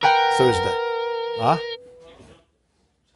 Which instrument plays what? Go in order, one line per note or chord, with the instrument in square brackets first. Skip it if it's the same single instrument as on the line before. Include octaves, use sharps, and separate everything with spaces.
[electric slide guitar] A#4 [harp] B4 F#5 G5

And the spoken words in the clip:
Thursday, huh?